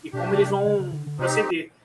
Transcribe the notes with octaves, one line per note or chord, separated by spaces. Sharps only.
B2 A3 D4 G4
C#3
C3
C#3
C#3
D3
D3
C3 C4 D#4 G4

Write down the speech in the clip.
E como eles vão proceder.